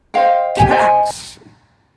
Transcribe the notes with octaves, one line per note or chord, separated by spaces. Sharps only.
C5 D#5 F5 G5
G4 G#5
C5 D#5 G#5